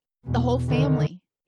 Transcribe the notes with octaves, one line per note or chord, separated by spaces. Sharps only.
E2 B2
D3 D#3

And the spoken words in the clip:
the whole family